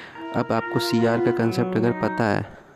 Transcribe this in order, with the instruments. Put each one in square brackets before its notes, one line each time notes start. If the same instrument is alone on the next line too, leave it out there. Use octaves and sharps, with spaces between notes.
[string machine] E4 [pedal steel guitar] A#4
[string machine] F4 [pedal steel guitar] A#4
[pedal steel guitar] B3
F#3
D#4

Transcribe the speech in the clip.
अब आपको सीआर का कंसेप्ट अगर पता है,